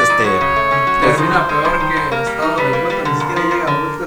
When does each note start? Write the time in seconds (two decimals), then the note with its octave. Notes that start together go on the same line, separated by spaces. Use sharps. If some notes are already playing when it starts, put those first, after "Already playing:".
Already playing: F3 D5
0.10 G#2
0.24 F#3 C#5
0.41 C#3
0.56 A3
0.71 C#4
0.87 F#3
1.02 C#3
1.18 D#3 C5
1.33 G2
1.49 G#3
1.65 G2
1.80 D#3
1.97 G2
2.11 A#3 A#4
2.27 G3
2.42 D#4
2.58 G3 B4
2.73 A#3
2.90 G3
3.05 D3 A#4
3.20 F2
3.36 F3
3.51 F2
3.67 D3